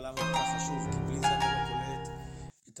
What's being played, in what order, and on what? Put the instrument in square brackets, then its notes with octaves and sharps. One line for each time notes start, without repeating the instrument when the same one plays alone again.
[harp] E3 A#3 C#4 [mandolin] C5 C6 D#6
[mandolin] G5 A#5
[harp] G4 B4
G1 C2
[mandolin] F5 G#5 [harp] F#5
[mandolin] A#4 G#5